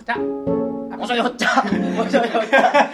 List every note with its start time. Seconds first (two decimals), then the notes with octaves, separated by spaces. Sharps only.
0.15 C#4 E4 G#4
0.47 F3 A#3 C#4 E4 A4 C#5
1.71 F#3 G#3 A3 C4 D4 F4